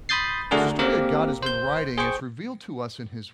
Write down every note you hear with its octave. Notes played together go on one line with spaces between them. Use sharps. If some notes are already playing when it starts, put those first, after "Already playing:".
B5 C6 D#6 G6 A6 C7
D3 A3 D4 F#4 G#4 A#4
A#3 C4 G4 A#4
C5 G6
G#4 C5 G5 C#6